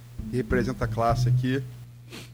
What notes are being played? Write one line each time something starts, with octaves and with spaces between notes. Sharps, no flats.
A3
G3
A2
C3
B2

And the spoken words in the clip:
que representa a classe aqui.